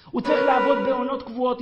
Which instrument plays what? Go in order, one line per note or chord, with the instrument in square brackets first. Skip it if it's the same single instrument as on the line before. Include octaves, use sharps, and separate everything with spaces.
[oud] B3 C#4 C#5 [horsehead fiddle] A#4 B4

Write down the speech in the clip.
הוא צריך לעבוד בעונות קבועות,